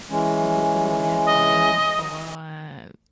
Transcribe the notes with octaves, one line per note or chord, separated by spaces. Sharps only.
E3 G#3 C#4
D#5